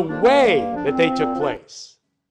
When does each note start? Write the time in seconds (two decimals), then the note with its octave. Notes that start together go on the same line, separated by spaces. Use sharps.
0.08 D3 F3 A#3 D4
0.20 C4
0.23 G2 A#3
0.40 D3 F3
0.55 G2
0.71 D3 F3
0.77 D4
0.87 A#2 C4
1.03 F3
1.18 A#2
1.35 F3
1.40 D4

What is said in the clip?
way that they took place